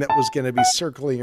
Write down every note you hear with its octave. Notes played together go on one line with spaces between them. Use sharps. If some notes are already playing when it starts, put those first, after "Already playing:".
A5
F#5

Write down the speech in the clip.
that was going to be circling